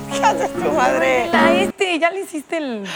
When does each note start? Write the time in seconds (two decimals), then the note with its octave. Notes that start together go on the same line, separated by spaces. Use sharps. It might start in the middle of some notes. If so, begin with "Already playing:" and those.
Already playing: C#3 G#3
0.11 C#4
0.54 A#2 F#3
1.33 A#3
1.38 A#2 G#3 C#4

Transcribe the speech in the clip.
haces tu madre? La este, ya le hiciste el...